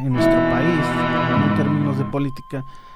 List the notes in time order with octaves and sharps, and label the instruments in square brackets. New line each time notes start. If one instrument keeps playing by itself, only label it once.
[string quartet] D#2 B2 E3 [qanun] C#4 E4
[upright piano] G#2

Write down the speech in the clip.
en nuestro país, hablando en términos de política,